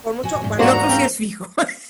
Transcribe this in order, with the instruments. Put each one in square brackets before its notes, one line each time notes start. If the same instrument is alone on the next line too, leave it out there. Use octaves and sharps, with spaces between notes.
[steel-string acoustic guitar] F#4 G#5
E2 G#2
[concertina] A#3 F#4 [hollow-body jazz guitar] D4 C5
[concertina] A#5
[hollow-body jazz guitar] C4 C#4 G5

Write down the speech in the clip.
Con mucho. bueno, El otro sí es fijo.